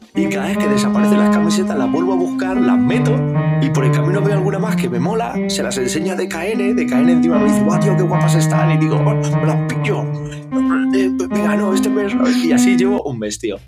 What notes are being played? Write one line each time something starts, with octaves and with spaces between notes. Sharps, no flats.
G3
G#3
G#3
C4
B3
D3
D#3
D3
D#3
F3
F3
G3
G3
B3
B3
G#3
D#3
D#3
D#3
D3
D#3
D3
C4
G#3
C4
B3
B3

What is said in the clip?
Y cada vez que desaparecen las camisetas, las vuelvo a buscar, las meto. Y por el camino veo alguna más que me mola, se las enseña de KN, de KN encima me dice, guau, tío, qué guapas están. Y digo, "Oh, me las pillo. Eh, pues venga, no, este mes. no". Y así llevo un mes, tío.